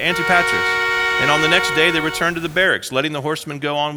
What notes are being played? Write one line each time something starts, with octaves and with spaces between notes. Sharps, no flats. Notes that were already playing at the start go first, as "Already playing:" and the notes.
F#4 A#4 F#5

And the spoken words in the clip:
Antipatris. And on the next day they returned to the barracks, letting the horsemen go on